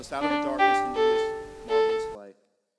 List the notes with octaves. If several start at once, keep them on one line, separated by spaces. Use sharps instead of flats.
D4
G4
A4
A4